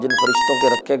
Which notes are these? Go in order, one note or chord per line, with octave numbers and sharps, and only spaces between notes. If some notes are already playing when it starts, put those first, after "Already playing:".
G#6
B5
F6
A#5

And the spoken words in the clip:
جن فرشتوں کے رکھے